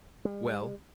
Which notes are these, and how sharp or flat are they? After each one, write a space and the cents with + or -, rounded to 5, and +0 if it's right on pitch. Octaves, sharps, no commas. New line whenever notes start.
G3 +45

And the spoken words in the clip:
Well,